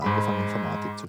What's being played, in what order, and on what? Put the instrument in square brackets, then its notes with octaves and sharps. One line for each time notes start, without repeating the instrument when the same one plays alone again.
[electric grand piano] G#2 G#3 B5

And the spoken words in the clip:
angefangen, Informatik zu